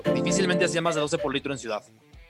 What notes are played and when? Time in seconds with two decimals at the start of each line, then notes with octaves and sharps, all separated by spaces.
0.05 D3 F3 A3 C4 D5
0.28 D5
0.50 D5
0.85 E5
0.95 D5
1.18 D5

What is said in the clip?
Difícilmente hacía más de 12 por litro en ciudad.